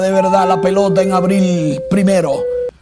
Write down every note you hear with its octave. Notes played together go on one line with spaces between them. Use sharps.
A5
G4
C5
B4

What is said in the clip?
de verdad, la pelota en abril primero.